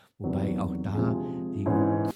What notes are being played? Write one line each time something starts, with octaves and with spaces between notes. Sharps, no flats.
E2 C3 D#3 F#3
C3 F3 G#3
G#2 E3 G#3 C#4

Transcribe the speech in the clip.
wobei auch da die